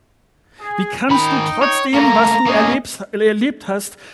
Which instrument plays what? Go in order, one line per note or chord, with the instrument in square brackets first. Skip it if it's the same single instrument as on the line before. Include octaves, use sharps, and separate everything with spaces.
[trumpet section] G#4
[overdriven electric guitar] D#3 B5 [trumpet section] D#4 G5
[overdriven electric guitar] C#5
[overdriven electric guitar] A3 A#3 [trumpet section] A#5
[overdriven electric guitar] A#3 C#4 [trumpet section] G#4 D#5 G#5